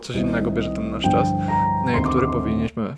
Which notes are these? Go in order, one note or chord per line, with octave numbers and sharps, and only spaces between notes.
C2 C3 D#3 D#5
D#5
G2 D3 F3 G5
A#5
D2 C3 D#3 C6
D6
D6
C6